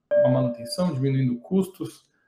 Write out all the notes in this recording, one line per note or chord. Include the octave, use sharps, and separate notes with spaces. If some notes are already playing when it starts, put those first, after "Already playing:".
D5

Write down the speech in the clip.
a manutenção, diminuindo custos,